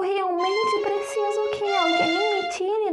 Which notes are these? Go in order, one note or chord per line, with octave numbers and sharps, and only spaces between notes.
C6
C#5
F5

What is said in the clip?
realmente preciso que alguém me tire